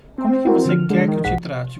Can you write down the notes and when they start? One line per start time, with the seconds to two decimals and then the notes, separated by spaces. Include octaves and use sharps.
0.18 C4
0.45 E4 F#4 A#4
0.65 D3 F3 F6
0.90 D3 G#3
1.08 D#3
1.24 B1 G#2 F#5 B6